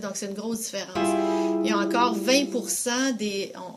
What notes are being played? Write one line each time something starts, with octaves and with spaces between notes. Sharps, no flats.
G3 E4 F4 G#4 E5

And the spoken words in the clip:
Donc, c'est une grosse différence. Il y a encore 20% des...